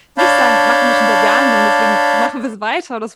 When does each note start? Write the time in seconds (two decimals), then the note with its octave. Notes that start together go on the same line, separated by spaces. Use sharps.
0.18 D4 C#5 F5 A5 B5 G6